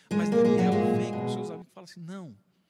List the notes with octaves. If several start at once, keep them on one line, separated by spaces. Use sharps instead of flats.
G#3 G#4
A#2 A#3 A#4
G#3 G#4
F#3 F#4
A#2 G#3 G#4
B2